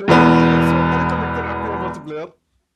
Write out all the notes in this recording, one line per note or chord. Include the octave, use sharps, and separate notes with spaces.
E1 E2 E3 B3